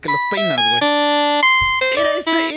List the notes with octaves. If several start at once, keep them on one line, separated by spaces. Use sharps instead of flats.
B5
E5
G#5
D4
C6
C5
D5
E4